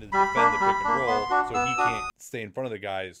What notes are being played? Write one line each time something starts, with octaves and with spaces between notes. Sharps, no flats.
G3 B5
A#3 D4
G3
A#3 D4
B3 C6
D4 F#4
B3 E6
D4 F#4 D#6